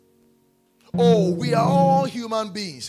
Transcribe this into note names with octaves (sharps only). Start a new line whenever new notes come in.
F3
F3
E3
E3
D3
G3
F3
E3
F3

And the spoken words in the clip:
Oh, we are all human beings.